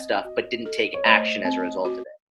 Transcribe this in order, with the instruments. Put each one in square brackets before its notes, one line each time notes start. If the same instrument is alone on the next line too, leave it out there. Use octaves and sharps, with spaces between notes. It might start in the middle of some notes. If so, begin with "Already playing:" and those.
Already playing: [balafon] C4 [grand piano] D#5
[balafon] F#4
A4
[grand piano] C#5
[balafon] A3 [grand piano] C5 D#5
[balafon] C4
F#4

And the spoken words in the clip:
stuff but didn't take action as a result of it.